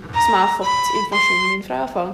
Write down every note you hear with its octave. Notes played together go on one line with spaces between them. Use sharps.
A#5
B5
C6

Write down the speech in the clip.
som jeg har fått informasjonen min fra, iallfall.